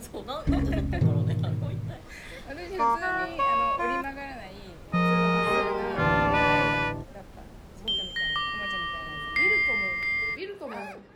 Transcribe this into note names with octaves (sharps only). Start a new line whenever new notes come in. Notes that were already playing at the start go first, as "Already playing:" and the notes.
E1 C2 C#4
G#2 B2 D#3 E3
A#3
F#4
C#5
F4
F3 G#3 A#4 D#5
G3 A#3 G4 C6
A1 D2 F4 D5 A5
B4 D#5
G7
A#6
D6
C7
C7